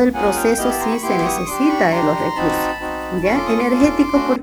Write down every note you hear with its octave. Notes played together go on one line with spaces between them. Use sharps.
A#3 C#4 F4 G#4 F#5 G#5
F5 G5
B3 E4 G4 D#5 F5
A5 B5
A#5 C6
B5 C#6
B3 E4 G4 C6 D6
C#6 D#6
D4 G4 C6 D6
B5 C#6
D4 G4 A#5 C6
C4 D#4 F#4 A5 B5
C4 D#4 F#4
C#4 F4 A4 B5 C#6
C6 D6
C#6 D#6
C6 D6
C#4 F4 A4
A3 C#4 F#4